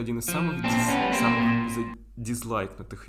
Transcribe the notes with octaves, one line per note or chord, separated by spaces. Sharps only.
F3
A#2 C4 D4
B3 C#4
G3
A#3 C4
A#2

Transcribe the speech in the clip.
один из самых диз... самых задизлайкнутых